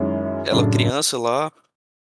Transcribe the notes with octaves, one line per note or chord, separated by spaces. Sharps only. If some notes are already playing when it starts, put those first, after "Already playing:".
Already playing: F#2 D#3 G#3 C#4 E4
F#2 A2 C#3 F#3 A3 D4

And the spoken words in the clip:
ela criança lá,